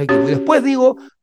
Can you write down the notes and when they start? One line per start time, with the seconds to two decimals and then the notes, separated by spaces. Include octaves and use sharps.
0.09 C#4 F#4 G4 C#5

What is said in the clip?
equipos. Y después digo